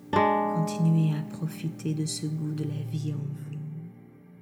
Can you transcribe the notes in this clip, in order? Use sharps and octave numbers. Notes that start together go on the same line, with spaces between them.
G#3 D4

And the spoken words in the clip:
Continuez à profiter de ce goût de la vie en vous.